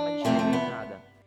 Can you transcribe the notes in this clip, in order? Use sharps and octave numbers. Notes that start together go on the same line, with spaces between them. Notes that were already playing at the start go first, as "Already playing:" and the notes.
Already playing: D4
F2 C3 F3 A3 C4
A3
B3